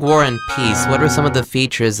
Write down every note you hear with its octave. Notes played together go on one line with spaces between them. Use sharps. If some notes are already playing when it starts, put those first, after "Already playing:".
D#6 G6
C#4 A#4 F#5 D#6
F2 B2 B3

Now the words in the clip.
War and Peace, what were some of the features